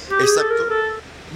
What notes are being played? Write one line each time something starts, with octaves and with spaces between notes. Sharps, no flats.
G4
G#4
A4
A#4
A4